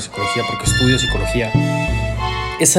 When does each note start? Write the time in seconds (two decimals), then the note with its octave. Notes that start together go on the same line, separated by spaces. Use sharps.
0.13 B4 F5 C#6
0.66 B1 G#2 B2 F6 A6
1.08 G#1 A4 E5
1.54 B2 E3 D4
1.88 B1 A2
2.18 F#4 A4 C6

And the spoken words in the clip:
psicología, porque estudio psicología, es